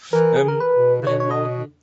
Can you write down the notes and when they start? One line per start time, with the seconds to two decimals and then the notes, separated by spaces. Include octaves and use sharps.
0.13 E3 A#4
0.36 G#4
0.48 A#4
0.60 B4
0.75 B2
1.02 C#3
1.07 B2 C#5
1.20 C#5
1.31 D#5